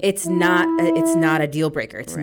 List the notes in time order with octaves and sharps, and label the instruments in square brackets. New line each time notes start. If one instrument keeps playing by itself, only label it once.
[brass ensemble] E4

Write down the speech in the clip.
it's not a, it's not a deal breaker it's Right.